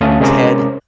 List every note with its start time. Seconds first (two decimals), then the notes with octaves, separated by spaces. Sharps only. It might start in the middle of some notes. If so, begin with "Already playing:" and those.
0.01 D2 A3 C#4 F5 A5 D#6
0.20 C3 G#3 C#4 A#4 C5 D6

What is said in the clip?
Ted